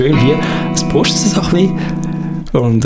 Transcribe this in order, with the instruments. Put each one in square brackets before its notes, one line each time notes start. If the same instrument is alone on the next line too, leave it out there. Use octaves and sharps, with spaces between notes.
[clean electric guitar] D#3 F#3 A#3 B3 E4